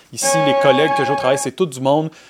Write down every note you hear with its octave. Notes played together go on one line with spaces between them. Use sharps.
C#5 G#5